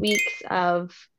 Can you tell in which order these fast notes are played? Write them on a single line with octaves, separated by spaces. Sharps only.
G7 C#7 C7 D#7